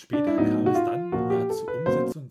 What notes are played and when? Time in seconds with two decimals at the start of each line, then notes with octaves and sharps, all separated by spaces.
0.13 D4
0.27 E4
0.38 A2 F#3 B3 D#4
0.66 F#4
0.75 F4
1.12 A#2 F3 A#3 F#4
1.30 G4
1.50 A4
1.68 B4
1.86 B2 F#3 A#3 C#4 C5